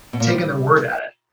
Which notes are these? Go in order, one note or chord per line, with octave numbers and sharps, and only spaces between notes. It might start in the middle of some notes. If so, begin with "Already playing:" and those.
B2
A#2
G3